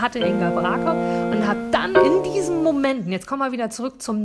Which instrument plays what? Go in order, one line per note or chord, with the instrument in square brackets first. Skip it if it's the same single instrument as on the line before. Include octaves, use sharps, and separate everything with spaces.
[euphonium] F3 [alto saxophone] A#3 [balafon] C5
[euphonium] D3 [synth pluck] F#4 G4 D#5 [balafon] C5 A#5 C#6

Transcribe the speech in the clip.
hatte, Inga Brakop und habe dann in diesen Momenten, jetzt kommen wir wieder zurück zum